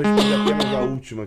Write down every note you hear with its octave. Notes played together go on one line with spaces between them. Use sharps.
G#3